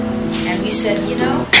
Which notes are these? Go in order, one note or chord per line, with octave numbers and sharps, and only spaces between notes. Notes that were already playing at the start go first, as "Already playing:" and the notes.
Already playing: A2 B3
F#4
E3
E3
B3
E4
E3
G#4
B2 E3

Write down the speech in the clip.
and we said, you know,